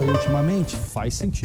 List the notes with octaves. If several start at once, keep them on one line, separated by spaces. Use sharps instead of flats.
A4
C5
D5